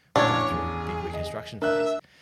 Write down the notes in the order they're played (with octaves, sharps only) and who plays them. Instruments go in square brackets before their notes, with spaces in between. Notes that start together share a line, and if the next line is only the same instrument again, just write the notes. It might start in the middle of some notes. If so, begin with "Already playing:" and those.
[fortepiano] A1 A5 [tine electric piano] A#2 G#6 [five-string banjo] D4 [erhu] C#5
[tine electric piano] E2 E3 [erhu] G#4
[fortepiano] D#5
[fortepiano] D4 F#6 [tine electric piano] A#4 [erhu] E5